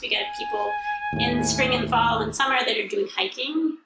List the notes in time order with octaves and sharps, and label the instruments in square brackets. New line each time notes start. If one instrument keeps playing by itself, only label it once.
[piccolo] G#5
[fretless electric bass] D#2 A2